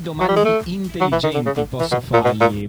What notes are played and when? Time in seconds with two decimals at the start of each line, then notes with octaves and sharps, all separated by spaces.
0.21 F#3
0.29 G3
0.37 G#3
0.45 A3
1.01 F#3
1.12 E3
1.24 D#3
1.35 D3
1.46 C#3
1.57 D3
1.80 E3
1.92 B2
2.13 A#2
2.25 B2
2.41 A#2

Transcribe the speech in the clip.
domande intelligenti posso fargli